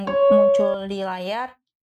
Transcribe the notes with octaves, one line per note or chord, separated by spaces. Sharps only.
C#5